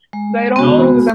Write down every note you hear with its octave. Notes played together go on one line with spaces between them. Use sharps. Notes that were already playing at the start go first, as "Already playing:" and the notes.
G#3
B3 F#4